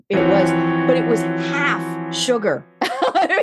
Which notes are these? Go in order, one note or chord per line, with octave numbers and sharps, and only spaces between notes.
E3 F3 C4 F#4 C#5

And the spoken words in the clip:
it was, but it was half sugar. I